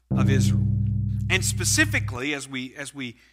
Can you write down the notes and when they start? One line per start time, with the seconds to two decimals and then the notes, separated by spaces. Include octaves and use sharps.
0.11 C2 G#2